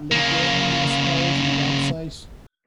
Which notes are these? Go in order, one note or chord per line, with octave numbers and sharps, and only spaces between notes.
C#3 A#3